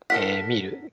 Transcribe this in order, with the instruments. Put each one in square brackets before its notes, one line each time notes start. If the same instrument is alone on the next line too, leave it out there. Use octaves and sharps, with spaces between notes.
[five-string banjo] A4 A#4 F#5 [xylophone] B6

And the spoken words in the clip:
えー見る。